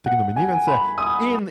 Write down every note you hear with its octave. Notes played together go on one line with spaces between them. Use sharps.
F#5
G#5
B5
D#6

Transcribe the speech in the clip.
tri nominirance. In